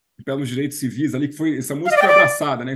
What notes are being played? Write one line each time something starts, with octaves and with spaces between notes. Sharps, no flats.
F5
D#5
D5
G5
D5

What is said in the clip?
pelos direitos civis ali que foi essa música foi abraçada, né?